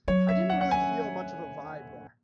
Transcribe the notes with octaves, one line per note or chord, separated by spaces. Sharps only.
F#3 C#5
E5
F#5
F#5
G#5